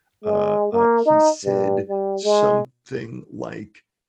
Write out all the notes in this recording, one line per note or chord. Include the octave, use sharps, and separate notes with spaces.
G#3
A#3
D#4
G2
G3
G#3